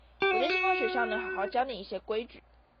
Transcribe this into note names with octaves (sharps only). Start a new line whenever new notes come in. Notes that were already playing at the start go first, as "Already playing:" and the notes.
G4
F#4
F4
F#4